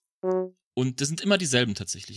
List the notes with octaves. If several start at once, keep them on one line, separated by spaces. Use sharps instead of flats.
F#3